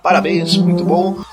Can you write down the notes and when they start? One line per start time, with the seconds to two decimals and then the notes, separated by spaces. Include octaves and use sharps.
0.10 G3
0.36 E3
0.52 G3
0.61 F3
0.86 G3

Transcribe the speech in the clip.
Parabéns, muito bom.